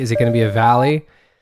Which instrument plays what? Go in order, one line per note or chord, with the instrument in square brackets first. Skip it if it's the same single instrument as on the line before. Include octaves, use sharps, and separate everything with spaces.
[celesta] D5
G#5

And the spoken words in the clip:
Is it going to be a valley?